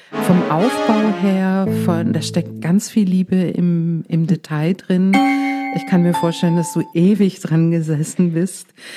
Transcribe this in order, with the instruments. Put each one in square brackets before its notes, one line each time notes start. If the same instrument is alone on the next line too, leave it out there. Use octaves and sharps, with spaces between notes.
[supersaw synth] D#3 G#3 A3 B3 C#4
C#4 D4 G#4 D#5 G#5
F3
[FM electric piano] A2 E3 A3
[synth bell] C#4 G5 C7 C#7
A5